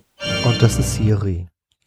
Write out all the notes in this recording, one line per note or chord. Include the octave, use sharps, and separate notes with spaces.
G#1 F2 D#3 D5 F6 G6
B1 G2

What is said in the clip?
und das ist Siri.